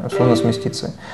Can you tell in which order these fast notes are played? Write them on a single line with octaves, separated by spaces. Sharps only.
G4 D5 E4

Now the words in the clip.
условно сместиться,